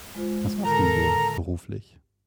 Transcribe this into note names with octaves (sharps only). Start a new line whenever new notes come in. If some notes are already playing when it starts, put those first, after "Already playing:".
G#3 F4 C5
A2 D3 D#3 A4 A#4 A#5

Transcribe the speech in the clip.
Was machst denn du so beruflich?